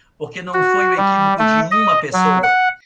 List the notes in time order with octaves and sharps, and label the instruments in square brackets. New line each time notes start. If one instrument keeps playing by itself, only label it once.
[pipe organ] F#4
G3
A3
D#5
F#3
F#5